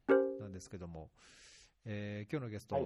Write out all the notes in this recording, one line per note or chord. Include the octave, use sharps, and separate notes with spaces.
C#4 G4 A#4 C5